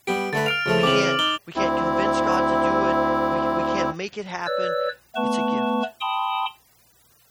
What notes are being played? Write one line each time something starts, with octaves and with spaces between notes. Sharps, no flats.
G3 B3 G4 D7
D3 A3 B4 A6
F5 F6 D7 F7
C#2 F3 A3
C#3 E3 C4 D6 F#7
D#4 G7
D2 C4 E4
B4 C#5 D5 E6
A3 B3 B4 A5 C#6
G5 A5 B5 C6 D#6